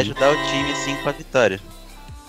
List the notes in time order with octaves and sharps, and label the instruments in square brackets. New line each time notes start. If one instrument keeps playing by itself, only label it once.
[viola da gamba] C#3 E4 [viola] G4 B5 [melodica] C5 C6 [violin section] E5 A#6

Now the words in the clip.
ajudar o time assim com a vitória.